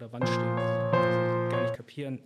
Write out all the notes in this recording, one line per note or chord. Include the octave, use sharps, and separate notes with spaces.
A#2 F3 C5
C#5
A#2 F3 C5
C#5